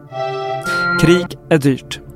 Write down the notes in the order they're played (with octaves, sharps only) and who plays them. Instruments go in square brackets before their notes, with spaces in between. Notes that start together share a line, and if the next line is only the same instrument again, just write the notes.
[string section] G4 E5
[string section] F3 [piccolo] F6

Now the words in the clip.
Krig är dyrt